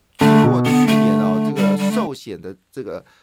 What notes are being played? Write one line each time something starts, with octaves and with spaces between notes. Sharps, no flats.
D3 A3
B2
D3 B3
D3 A3
G3
G3
A3